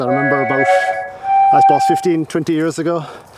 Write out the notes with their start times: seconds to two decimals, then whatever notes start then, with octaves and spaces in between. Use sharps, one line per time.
0.06 C#5 E5 F#5
1.21 G5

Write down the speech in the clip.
I remember about, I suppose, 15, 20 years ago,